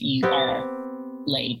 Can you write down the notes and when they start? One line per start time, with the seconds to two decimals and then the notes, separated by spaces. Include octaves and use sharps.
0.23 B3 C4 G4